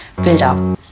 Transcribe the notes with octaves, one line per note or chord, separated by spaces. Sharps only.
F#2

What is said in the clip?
Bilder.